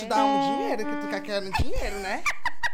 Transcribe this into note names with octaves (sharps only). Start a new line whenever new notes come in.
C#4
D4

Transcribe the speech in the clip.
te dar um dinheiro que tu quer querendo dinheiro, né?